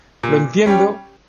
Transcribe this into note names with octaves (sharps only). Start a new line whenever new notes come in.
A#2
G3 C#4 G4